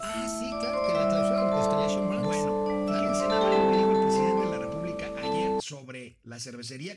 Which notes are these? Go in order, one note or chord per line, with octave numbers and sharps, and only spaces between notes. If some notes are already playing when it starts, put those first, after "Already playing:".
Already playing: E5 E6
A3 E4
D5 D6
D5 D6
C5 C6
D5 D6
G3 E4 E5 E6
D5 D6
C5 C6
A4 A5
D6
C5 C6
G3 D4 D5 D6
C5 C6
A4 A5
G3 D4 D5 D6
E5 E6
D5 D6
C5 C6
A4 A5
G4 G5
G3 C4 E4 A4 A5
A4 A5
A4 A5
C5 C6
A3 E4 D5 D6
G3 C4 E4 A4 A5